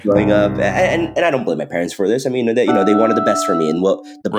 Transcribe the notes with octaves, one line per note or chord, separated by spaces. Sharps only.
C2 G#2
D4 E5 F#5